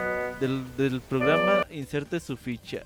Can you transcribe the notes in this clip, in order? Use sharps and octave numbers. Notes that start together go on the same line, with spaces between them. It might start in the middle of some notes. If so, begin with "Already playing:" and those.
Already playing: B2 F#3 B3
E2 C#3 F#3 B3 D5